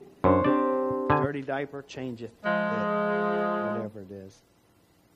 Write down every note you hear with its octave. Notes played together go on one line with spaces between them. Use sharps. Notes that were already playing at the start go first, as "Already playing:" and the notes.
F#2 D4 C5 C#5
C4 D4 G4 D5
D3 G#5
F3 G#3